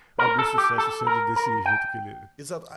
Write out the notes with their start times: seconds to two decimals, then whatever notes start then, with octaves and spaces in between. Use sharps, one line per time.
0.19 A#4
0.39 A4
0.58 G4
0.78 A4
1.07 A#4
1.36 A#4
1.66 G5